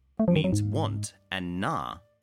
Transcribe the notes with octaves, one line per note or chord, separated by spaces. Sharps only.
A3
F3
D#3
F#3
G#2